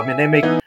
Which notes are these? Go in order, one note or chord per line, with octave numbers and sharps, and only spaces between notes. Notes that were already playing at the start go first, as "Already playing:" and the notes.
Already playing: E5 G#5
E3 B3 D#4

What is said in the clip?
I mean, they make